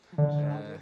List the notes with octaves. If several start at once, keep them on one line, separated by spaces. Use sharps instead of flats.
D3